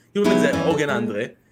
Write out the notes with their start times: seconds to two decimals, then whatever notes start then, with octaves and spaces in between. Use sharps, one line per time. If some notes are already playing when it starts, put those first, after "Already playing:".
0.24 F#3 B3 D#4 E4 G4 G#4
0.53 F2 E3 C#4
0.70 A4
0.89 G#3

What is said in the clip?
כאילו באמת זה עוגן אנדרה,